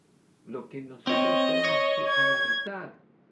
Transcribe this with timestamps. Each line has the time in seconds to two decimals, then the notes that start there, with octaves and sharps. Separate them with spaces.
1.07 C4 C#5 D#5
1.65 C#5
2.08 G#6